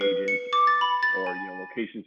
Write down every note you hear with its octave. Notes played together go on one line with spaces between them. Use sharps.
B4
C#7
D6
A6
B5
A6
G#5